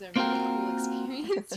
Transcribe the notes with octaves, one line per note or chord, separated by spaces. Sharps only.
A#3 C4 F4 F#4 A#4 G5